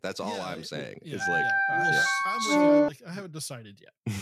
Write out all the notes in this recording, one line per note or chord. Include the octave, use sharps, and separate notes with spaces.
G5
C#6
D4